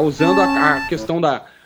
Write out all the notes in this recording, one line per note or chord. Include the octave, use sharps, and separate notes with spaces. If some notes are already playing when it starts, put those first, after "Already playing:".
C#4 A5
A2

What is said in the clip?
Usando a, a questão da,